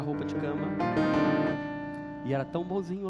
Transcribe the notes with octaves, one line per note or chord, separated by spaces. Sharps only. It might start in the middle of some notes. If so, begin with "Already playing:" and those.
Already playing: D3 D#3 D#4
G2
D#3
G3
A#2 F3 F4
F4
D#3 D#4
F3 C4
D3 D4
F3
D4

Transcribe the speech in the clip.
roupa de cama. E era tão bonzinho